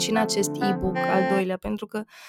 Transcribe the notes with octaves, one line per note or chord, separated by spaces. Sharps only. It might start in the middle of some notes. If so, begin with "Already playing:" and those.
Already playing: D3 F3 A3 C4
A3 B3
D3
B3 C4
F3
C4
A3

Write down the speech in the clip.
și în acest e-book al doilea, pentru că